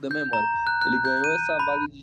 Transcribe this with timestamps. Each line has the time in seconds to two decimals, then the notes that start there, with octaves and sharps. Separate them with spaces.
0.11 G6
0.33 A#5
0.67 F#6
0.81 F#6
1.05 G6
1.24 D#7
1.59 B5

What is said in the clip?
da memória. Ele ganhou essa vaga de